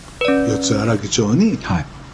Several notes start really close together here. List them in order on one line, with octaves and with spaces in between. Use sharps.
B4 D5 C#4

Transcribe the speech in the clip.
四谷荒木町にはい。